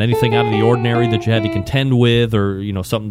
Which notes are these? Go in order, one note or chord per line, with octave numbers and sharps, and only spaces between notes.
A4
G#4
G4
F#4
F4
E4